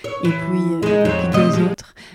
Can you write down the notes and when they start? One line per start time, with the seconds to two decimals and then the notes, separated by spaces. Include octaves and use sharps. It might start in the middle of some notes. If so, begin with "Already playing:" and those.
0.04 C#5
0.25 E3
0.83 G#3 D#4
1.05 F2 F#3
1.32 D2 C3 D#5
1.53 F3 G#3